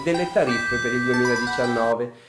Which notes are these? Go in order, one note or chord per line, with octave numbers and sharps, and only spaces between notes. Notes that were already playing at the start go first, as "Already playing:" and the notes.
Already playing: B5
G5
D6 G6 B6
A5
B5
B5
F#5
G5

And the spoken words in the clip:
delle tariffe per il 2019